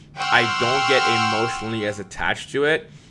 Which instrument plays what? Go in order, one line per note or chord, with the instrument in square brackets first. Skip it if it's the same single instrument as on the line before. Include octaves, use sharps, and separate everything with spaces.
[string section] F#5 G5 C6 C#6 E6 F6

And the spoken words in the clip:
I don't get emotionally as attached to it.